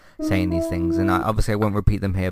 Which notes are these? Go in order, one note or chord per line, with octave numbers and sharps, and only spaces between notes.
D#4
E4